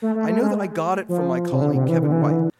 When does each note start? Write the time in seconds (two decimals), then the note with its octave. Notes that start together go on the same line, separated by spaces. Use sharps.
0.02 A3
0.16 A3
0.29 A3
0.42 G#3
1.09 F3
1.52 C3
1.62 D3
1.75 C3
1.88 E3
2.02 D3
2.12 E3
2.22 D3
2.31 E3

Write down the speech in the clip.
I know that I got it from my colleague Kevin White,